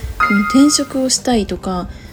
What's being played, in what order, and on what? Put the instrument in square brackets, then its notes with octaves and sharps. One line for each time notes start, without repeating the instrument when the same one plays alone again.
[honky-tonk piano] D#6 F6 C7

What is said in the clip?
その転職をしたいとか、